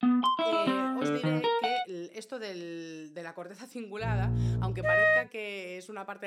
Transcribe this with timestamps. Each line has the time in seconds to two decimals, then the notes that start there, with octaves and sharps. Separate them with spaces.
0.03 B3
0.24 C6
0.39 E4
0.53 E4
0.67 C4
1.02 D3
1.24 D#3
1.44 A#4
1.64 F#5
4.01 A#1
4.83 D#5